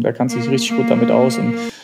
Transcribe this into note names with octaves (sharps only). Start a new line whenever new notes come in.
A#3
A#3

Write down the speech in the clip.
der kann sich richtig gut damit aus und